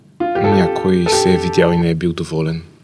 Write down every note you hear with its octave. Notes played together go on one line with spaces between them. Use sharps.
F4
G4
A4
G4
A4
G4